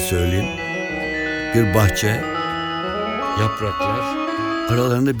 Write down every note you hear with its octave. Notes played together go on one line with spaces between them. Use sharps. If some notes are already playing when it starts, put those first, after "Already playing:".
Already playing: F#3 E7
F#7
E7
E3 D#7
E3 B6
F#3 D#7
D#3 B6
B6
A6
F#6
F#3
E3
D#3 D#6
E3 E6
F#3
G#3
A3
C#4 C#6
D#6
C#4
C#4
D#4
C#6
E4 D#6
C#6
D#6
E6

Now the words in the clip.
söyleyeyim. Bir bahçe, yapraklar, aralarında